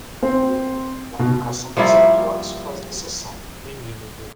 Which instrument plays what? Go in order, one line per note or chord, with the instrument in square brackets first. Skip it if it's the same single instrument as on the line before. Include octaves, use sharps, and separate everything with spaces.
[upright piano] C4
B2
[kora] F3 G3 A#3 E4